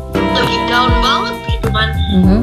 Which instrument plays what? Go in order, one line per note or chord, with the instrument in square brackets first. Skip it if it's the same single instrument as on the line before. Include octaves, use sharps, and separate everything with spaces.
[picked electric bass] G2 [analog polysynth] F#3 A#3 E4 [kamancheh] A#4 [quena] B5